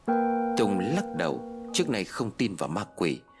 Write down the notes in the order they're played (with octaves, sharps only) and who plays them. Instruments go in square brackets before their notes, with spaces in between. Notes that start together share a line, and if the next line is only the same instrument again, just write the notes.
[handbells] A#3 A#4 B4 G5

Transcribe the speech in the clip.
Tùng lắc đầu, Trước này không tin vào ma quỷ,